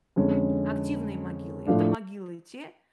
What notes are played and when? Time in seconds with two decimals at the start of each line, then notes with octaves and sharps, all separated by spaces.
0.16 F2 D3 G#3 C#4
1.67 A2 F3 A3 D4 F5